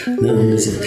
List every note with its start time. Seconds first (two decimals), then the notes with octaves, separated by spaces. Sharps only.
0.07 B3
0.18 G4
0.29 A4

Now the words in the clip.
Ne? Und das,